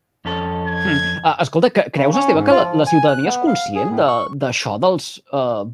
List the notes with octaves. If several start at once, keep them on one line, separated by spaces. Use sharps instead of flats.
F2 C#4 A4
G#6
C#3
C#4
G#2
F4
F3
G#5
F#6
B3
F5
G#4
A2
C#6